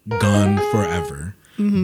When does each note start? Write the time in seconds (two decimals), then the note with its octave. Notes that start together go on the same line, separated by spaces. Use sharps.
0.11 A#4
0.23 C5
0.34 D#4
0.46 G4
0.57 G#4